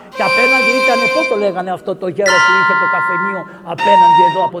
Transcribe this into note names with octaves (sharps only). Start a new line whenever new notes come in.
C5 D7
A#5 C6 F6 A6 B6
A#5